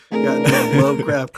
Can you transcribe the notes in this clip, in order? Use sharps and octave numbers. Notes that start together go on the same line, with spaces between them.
C#3 E3 A3 C4 D4 G#4 A#4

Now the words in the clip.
goddamn Lovecraft.